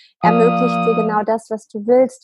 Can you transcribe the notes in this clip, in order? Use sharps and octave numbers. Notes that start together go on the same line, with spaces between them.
F3 A#3 D5 F5 D#6